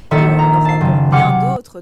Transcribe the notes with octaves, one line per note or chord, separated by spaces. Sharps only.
A#1 D#3 A4 E5 E6 C#7
A#5
A5 C7
F#1
C3 F#5 D6 F6 C#7